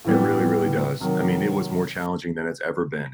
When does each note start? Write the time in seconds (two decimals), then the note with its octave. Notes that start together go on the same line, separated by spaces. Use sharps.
0.05 A2 E3 G3 B3
1.00 C3 D#3 F#3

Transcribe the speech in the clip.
It really, really does. I mean, it was more challenging than it's ever been.